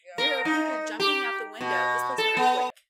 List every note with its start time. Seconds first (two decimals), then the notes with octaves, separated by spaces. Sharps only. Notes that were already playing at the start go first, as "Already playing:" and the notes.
0.18 A#4
0.45 D#4
1.00 G4
1.61 B2
2.18 A4
2.37 B3